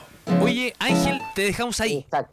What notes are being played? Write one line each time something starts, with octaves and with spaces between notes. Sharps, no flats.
C#3 F3 G#3 B3 E4
C#3 F3 G#3 B3 E4 A5
G#5
A5